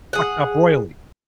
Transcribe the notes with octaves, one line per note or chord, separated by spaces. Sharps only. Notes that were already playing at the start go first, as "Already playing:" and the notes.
G#4 F#5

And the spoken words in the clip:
fucked up royally.